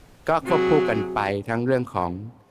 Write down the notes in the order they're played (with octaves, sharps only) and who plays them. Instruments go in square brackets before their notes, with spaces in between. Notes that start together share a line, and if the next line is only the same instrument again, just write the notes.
[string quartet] C3 F#3 G#4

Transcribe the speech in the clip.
ก็ควบคู่กันไปทั้งเรื่องของ